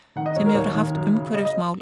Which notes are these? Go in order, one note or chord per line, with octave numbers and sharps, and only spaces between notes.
D#3 F#5
D#5
F#2 C#5
A#4
D#2 C#5
D#3
F#2
C#3
C#3 D#5
D#5